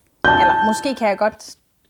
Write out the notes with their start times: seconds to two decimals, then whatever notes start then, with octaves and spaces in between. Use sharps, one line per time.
0.25 A5 G6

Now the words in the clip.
Eller måske kan jeg godt